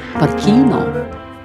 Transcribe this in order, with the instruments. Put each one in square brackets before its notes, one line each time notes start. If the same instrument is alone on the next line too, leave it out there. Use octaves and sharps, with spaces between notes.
[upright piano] A#3 [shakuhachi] G#4
[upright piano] D3 [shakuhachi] G#4
[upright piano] A#3 [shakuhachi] A#4
[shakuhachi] B4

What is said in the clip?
par kino.